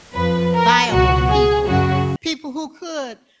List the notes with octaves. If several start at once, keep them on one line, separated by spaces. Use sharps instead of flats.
F2 F3 B4
A#4
C#2 B2 F#3 F#4
G#4
F#2 C#3 F#3 F#4